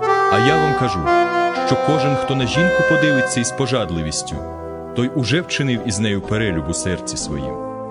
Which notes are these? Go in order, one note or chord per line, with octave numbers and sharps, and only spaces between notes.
A4
G4
F4
F4
C4
C5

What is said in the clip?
А я вам кажу, що кожен, хто на жінку подивиться із пожадливістю, той уже вчинив із нею перелюб у серці своїм.